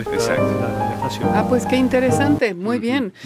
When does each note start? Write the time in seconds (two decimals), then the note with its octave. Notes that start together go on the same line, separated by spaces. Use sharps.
0.06 G#4
0.16 A#4
0.27 C5
0.37 G#2 G3 C4 D5
0.59 G5
0.69 G5
0.81 G#5
1.02 A#5
1.23 G2 F3 A#3 G5
1.66 G#5
2.09 G#2 G5
2.12 D#3 A#3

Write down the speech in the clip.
esta, la, estación. Ah, pues qué interesante, muy bien.